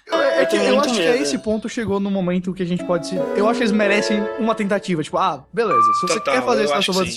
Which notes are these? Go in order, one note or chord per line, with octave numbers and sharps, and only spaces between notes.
E4
C#4 E4
B3 G#4 A#4 C#5
E4 F4 A4 C#5 D5
D6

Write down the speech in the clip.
É, Eu que tenho eu muito acho que medo. a esse ponto chegou no momento que a gente pode se. Eu acho que eles merecem uma tentativa. Tipo, ah, beleza. Se você Total, quer fazer eu esse acho Last of que Us sim.